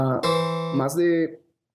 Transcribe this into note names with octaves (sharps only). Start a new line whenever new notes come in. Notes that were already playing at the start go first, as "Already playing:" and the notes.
E3 C5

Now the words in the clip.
más de